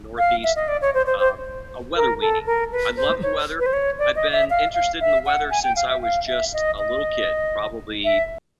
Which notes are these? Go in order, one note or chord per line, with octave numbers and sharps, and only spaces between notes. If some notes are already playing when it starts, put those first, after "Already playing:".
F5
E5
D#5
D5
C#5
C5
C5
C5
A#4
A4
A#4
B4
C5
C#5
B4
C5
C#5
D5
D#5
E5
F5
F5
E5
F#5
G#5
G5
F5
E5
F5
E5
D#5
D#5
E5